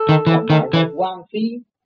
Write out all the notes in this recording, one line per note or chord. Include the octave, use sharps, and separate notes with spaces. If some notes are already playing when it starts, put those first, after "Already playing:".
Already playing: A4
D#3
E3
D#3
E3